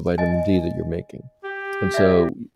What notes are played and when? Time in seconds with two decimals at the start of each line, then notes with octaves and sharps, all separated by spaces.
0.18 D#5 G#5
1.44 G4
1.94 D5 E5